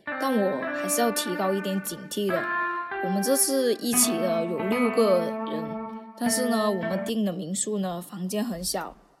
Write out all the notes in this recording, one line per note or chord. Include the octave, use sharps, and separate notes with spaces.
D4
C4
E4
D4
E4
F4
G4
B3
A3
A3
B3
A3
A3
A3
G3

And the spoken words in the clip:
但我还是要提高一点警惕的。我们这次一起的有六个人，但是呢，我们订的民宿呢，房间很小，